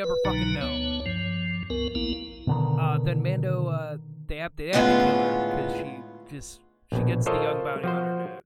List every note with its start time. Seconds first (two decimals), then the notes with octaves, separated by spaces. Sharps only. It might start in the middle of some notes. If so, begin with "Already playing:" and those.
0.04 B4
0.25 C2 B2 D3 F#3 D#4 A#5
0.61 D2 B3 C#5
1.06 G2 F3
1.70 C#2 B3 A#4
1.95 A#1 A#3 B3 E4
2.47 B2 D3 D#3
4.73 A2 D3 G#3 B3 C#4 F4
6.92 A#1 B2
7.26 F4 A4 A#4 C5 C#5 D#5
7.84 F3 F#4 C5